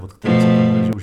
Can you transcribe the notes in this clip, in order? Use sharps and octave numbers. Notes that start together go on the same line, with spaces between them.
B2 F3 A3